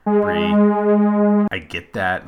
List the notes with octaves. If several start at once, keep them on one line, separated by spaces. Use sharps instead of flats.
G#3